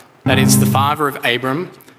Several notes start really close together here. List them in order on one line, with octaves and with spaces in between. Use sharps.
C3 F2 G#2